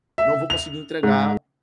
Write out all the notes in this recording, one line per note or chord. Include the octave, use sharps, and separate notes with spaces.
E5
F7
G#2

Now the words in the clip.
não vou conseguir entregar